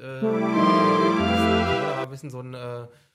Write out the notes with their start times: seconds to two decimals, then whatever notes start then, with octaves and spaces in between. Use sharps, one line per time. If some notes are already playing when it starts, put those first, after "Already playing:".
0.21 G3 A3 E4 D6
0.56 D#3 F3 C6
1.20 F2 G4 B4 E5 F5